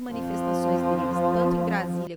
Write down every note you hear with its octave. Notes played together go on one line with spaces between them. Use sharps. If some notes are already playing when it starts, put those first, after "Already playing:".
F2 F3